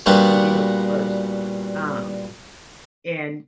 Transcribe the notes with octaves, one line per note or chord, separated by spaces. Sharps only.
A#2 G3 B3 D4 F#4